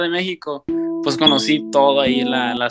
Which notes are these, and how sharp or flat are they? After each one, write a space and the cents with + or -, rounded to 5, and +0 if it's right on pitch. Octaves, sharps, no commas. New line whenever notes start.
E4 +10
A3 +0
B3 -5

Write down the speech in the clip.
de México, pues conocí todo ahí, la, la